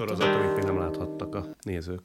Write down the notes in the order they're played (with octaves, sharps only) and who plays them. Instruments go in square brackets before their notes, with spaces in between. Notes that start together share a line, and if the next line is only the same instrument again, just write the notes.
[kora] D#3 G3 C4 D4